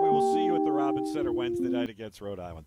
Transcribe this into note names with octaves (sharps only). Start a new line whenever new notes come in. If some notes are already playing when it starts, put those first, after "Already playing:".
Already playing: G4 G5
A#3
D#4
D#4
D#4
D#4
F4
F4
C4